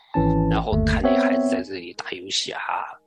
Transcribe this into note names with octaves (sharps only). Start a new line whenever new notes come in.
G#1 E3 C#4 A5
G1 D#2 A3
B3 C4 C#5 E5